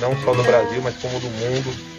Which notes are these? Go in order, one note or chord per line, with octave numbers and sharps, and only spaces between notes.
C#3
G#2
B2
A#3